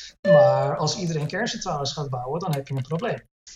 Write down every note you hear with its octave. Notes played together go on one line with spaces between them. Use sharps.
D5 D#5 G#5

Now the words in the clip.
Maar als iedereen kerncentrales gaat bouwen, dan heb je een probleem.